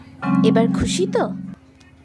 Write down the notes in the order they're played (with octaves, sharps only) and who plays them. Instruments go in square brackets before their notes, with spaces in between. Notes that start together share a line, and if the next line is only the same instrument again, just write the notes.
[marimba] C#3 E3 F#3 G#3 C4 C#4